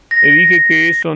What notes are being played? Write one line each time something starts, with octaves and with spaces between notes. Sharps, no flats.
A#6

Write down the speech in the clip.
Le dije que eso